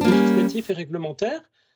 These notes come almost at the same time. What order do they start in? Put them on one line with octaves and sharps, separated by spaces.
D4 A#3 G3 C#4